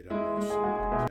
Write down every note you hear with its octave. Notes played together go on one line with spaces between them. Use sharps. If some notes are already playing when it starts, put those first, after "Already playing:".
G#3 E4
G#3
G#4
G#3 F#4
G#4
B2 E5